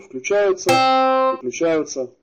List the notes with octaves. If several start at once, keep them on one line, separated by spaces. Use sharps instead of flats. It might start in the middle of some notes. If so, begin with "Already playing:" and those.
C4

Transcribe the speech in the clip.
включаются, выключаются